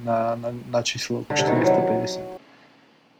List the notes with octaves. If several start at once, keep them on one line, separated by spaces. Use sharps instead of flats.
D3
C3
D#3
E3
F#3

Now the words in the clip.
na, na, na číslo 450.